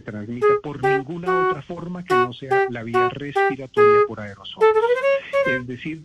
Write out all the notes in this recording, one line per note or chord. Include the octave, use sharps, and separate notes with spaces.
G#4
G4
F#4
F#4
G4
F#4
G4
G#4
A4
A4
A#4
B4
C5
C#5
C#5
C5